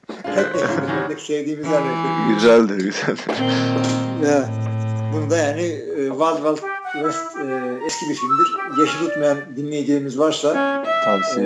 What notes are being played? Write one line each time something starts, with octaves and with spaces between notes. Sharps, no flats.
G#3 D4 F4
C5 F#6 B6
C#5
G#2 C#3
D#3 E3 F#3 G3 D#4 F#4
E3
A#2 D#3 C4
A2
G4
F#5
E4
G4
G4
A#5
C#6
E6
G4
E6
C#4
D5
C#4
E5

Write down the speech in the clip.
redneck iyidir. Redneck sevdiğimizden redneck. Güzeldir güzeldir. Evet. Bunu da yani e, Wild Wild West e, eski bir filmdir. Yaşı tutmayan dinleyicilerimiz varsa Tavsiye